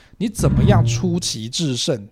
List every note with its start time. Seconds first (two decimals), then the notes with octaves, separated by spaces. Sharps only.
0.39 C#3
0.45 F#3
0.51 G#3
0.57 A2
0.63 A#2